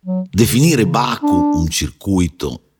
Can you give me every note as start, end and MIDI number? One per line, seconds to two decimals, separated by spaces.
0.05 0.21 54
0.30 1.13 49
1.23 1.64 62